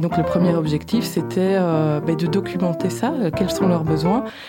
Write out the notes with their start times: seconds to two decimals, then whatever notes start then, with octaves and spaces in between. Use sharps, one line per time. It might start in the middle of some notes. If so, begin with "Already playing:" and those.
0.11 E2 F5
0.24 C5
0.29 D5
0.38 C3 E3 G3
0.48 C5
0.65 E2
0.92 C3 E3 G3
1.18 A#2
1.46 G3 A#3
1.72 A#2 E4
1.90 F4
1.99 G3 A#3
2.08 G4
2.26 A#2 A4
2.44 F4
2.53 F3 C4
2.62 E4
2.80 A#2
3.07 F3 C4
3.33 C2 E4
3.47 E4
3.55 G4
3.60 A#2 F3 A3 F4
3.87 C2 G4
4.05 A4
4.14 A3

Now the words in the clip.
donc le premier objectif, c'était ben, de documenter ça, quels sont leurs besoins,